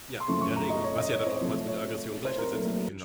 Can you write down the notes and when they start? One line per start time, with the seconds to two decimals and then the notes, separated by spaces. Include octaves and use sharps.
0.20 C6
0.28 F#2 C#3 F3 A3 C#6
0.41 C#6
0.56 A#5
0.70 D#5
0.84 C#5
0.98 D#5
1.12 C#5
1.27 C5
1.40 C3 F3 A3
1.68 C#5
2.25 C5
2.38 A#4
2.52 A#2 F#3 A3 A4
2.67 A#4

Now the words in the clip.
Ja, Erregung, was ja dann oftmals mit Aggression gleichgesetzt wurde Genau.